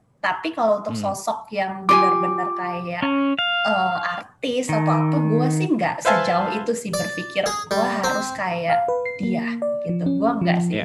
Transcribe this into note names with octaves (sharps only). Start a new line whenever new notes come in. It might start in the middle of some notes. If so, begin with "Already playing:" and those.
F4 G4 G#5 D6
C#4
F5
D#3
B4 C5 E5 F5 G#5 A5
D5
G#4
G3
C4
F5
B4
C7
A#3
D5
F3
C#4
F3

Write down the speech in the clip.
Tapi kalau untuk Hmm. sosok yang benar-benar kayak eh, artis atau apa gue sih nggak sejauh itu sih berpikir gue harus kayak dia gitu. Gue nggak sih.